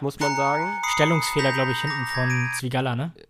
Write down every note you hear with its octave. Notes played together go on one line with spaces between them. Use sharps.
G#5 A#5 F#6 C#7
B5 D#6 C7 C#7
A#5 G6 A#6 B6 F7
D6 A#6
G#6 A#6
D7 D#7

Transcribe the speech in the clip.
Muss man sagen. Stellungsfehler, glaube ich, hinten von Zwigalla, ne?